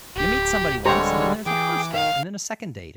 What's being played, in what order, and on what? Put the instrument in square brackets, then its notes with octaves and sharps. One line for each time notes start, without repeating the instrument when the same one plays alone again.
[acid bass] D1 [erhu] G4
[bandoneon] D3 G3 G#3 [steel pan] G4 C5 A#5 [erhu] C#5
[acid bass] E3 [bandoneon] G#4 G5 [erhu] D6
[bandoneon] D#3 [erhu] F5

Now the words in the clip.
you meet somebody once, and then there's a first date, and then a second date,